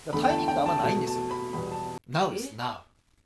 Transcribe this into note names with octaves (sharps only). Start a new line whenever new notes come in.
E2 D3 A3 B5
G5
A5
G5
A5
B2 A3 A5
A5
B5
E2 B2 G3 B3 B5
A5